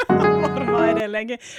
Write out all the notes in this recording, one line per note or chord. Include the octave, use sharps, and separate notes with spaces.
F#2 D3 G#3 F#4
G#4
G#4
E4